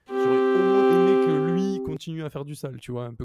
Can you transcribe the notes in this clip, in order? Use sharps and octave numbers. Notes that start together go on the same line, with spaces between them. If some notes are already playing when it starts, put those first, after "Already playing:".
C4 G4